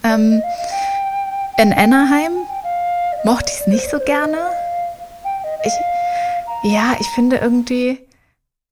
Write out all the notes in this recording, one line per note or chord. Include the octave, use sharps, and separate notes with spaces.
D5
D#5
F5
F5
G5
G5
G#5
G5
F5
D5
D#5
D5
D5
C5
D5
C5
D#5
F5
G5
D#5
D#5
F5
A#5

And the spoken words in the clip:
Ähm, in Anaheim mochte ich es nicht so gerne. Ich, ja, ich finde irgendwie,